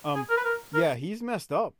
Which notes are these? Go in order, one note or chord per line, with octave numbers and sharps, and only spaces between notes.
G#4
A#4
B4
A#4
A#4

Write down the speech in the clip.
Um, yeah, he's messed up.